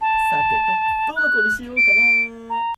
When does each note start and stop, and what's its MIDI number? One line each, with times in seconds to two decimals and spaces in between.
0.01 1.10 81
1.16 1.53 90
1.77 2.21 98
2.50 2.72 82